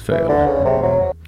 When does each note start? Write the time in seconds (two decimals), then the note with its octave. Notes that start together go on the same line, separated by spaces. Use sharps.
0.11 E3
0.29 D3
0.47 C#3
0.65 C3
0.83 F#3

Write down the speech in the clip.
fel. Uh,